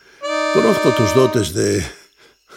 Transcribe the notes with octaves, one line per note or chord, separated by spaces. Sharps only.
D#4 D5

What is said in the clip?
Conozco tus dotes de